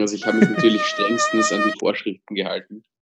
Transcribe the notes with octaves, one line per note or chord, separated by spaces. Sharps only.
F#5
D#5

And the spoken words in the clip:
Also ich habe mich natürlich strengstens an die Vorschriften gehalten.